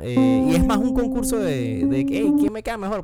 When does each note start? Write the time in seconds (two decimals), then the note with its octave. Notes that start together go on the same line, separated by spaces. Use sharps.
0.17 C4
1.83 C#4
2.24 D4